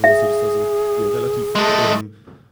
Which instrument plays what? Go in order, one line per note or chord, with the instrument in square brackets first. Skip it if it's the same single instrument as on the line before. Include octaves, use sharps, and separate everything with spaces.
[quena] G#4 [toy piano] E5
[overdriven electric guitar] G#3 A3